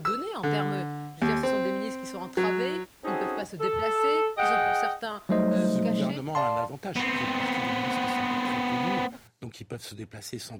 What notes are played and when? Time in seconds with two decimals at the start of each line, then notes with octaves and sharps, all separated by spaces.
0.05 E6
0.43 D3
1.22 D#2
1.43 C4
2.37 F#3
3.04 C4 C#4 D#4 F#4 G#4 A4
3.60 A4
4.37 G#4 D#5 F#5 G5
5.29 F#3 G3 A3 D#4 C5 D#5
6.35 D5 F5 A5 C6
6.96 B3 C4